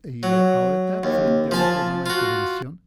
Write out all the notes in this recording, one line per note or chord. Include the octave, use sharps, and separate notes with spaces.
F#3
D#2
F3 G#5 A5
F4 F#4